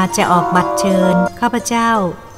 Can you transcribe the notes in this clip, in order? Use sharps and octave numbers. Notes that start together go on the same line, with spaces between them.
A#5
F4 F#4 C#5 E6
E4
E4 D5 G#5
E4
A#3 A#4 E5